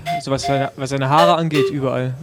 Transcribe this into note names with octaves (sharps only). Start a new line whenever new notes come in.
F5
F5
D5
G4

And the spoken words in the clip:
So was seine, was seine Haare angeht, überall.